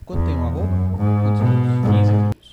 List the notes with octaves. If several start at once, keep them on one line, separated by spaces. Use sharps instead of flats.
E2
F#2
G#2
B2
G#2